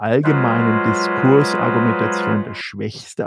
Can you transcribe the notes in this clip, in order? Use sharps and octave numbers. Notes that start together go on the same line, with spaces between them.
F#3 G#3 F4 B4 C5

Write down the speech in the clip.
allgemeinen Diskursargumentation das schwächste